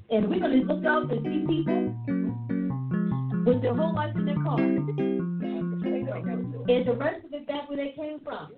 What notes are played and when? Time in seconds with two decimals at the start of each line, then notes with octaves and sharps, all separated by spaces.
0.21 F#3
0.41 B3 D#4 F#4
0.62 F#3
0.83 B3 D#4 F#4
1.03 D3
1.24 G3 B3 D#4 F#4
1.46 D3
1.66 G3 B3 D#4 F#4
1.87 A#2
2.08 F#3 A#3 C#4
2.29 A#2
2.49 F#3 A#3 C#4
2.70 C3
2.91 F3 G#3
3.11 C3
3.32 F3 G#3
3.53 A2
3.74 F3 G#3
3.95 A2
4.15 F3 G#3
4.36 D3
4.57 G3 C4 E4 G4
4.78 D3
4.98 G3 C4 E4 G4
5.19 F3
5.40 G#3 C4 F4
5.61 F3
5.82 G#3 C4 F4
6.02 B2
6.24 F#3 B3
6.44 B2
6.65 F#3 B3
6.86 B2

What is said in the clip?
And we're to look up and see people with their whole life in their car. and the rest of it back where they came from.